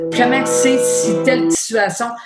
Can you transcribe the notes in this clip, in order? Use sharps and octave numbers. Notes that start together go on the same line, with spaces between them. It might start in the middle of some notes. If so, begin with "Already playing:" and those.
Already playing: E3
B2 A3 C4 C5
B4
A4
B4
E3 G3 C4 E4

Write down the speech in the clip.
comment c'est si telle situation,